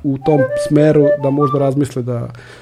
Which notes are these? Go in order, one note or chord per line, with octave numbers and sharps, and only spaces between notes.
G5
C5
D5
B4
D5
A5
D6
A4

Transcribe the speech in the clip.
u tom smeru da možda razmisle da